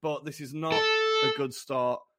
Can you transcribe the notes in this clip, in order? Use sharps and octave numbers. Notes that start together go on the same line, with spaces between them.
A4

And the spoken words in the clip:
But this is not a good start